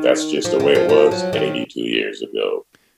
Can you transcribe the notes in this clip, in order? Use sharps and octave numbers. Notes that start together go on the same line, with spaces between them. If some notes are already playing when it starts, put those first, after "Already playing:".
Already playing: D#3
F3
D#3
F3
F3
F#3
D#3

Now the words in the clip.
That's just the way it was 82 years ago.